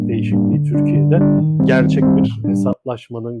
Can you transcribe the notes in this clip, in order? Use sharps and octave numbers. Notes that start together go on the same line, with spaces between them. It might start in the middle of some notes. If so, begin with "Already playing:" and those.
Already playing: A2 G3 A#3 D4
A2
G3 A#3 D4
D3
G3 D4
D3
G3 D4
D#3
G3 C4
D#3
G3 C4
A2
G3 D4